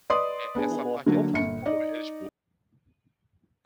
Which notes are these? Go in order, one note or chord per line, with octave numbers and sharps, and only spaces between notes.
B4 D5 D#5 C6 D#6
B3 D4 G#4 G#5
D3 F#3 A#3
G1 A#2 C#7
D#4 D5 D#5